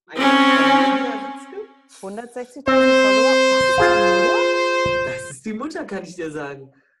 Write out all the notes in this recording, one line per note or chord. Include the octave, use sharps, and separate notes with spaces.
C4 C#4
C4 C5
F4 G#4 F5